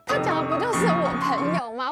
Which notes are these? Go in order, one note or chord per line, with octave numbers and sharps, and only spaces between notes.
F2 C3 D#3 D#6
C#6
D#6
D#2 C#3 F3 C#6
D#6
C#6
C6
C#3 F3 C#6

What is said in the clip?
讲的不就是我朋友吗？